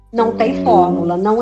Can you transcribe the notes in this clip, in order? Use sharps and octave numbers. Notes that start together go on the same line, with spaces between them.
G2
F#2
F2
F2
F#2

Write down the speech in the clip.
Não tem fórmula, não